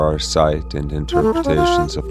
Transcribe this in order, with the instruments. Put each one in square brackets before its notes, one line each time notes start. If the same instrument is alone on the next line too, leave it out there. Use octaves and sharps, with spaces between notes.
[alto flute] F4
A3
E4
C#4
F4